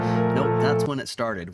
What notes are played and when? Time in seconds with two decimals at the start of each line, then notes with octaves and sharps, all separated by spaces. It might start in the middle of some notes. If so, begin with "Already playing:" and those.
Already playing: A#2 F3 A3
0.16 A#4
0.37 A#4
0.42 A#2 F3 A3 A4
0.59 A4